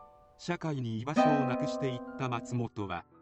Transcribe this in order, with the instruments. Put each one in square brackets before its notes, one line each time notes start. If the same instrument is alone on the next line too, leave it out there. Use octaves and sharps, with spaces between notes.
[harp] B3 C4 D#5 E5 G5